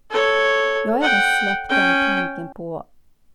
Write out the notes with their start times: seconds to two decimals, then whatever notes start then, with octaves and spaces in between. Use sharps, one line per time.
0.10 A4 C#5
1.01 F#5 G5
1.70 C#4 G5